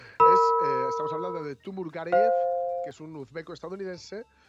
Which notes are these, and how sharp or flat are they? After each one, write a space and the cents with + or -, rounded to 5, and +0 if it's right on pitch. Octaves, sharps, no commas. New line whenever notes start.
A#4 -20 B5 -15 E6 -25
C5 +5 F5 +0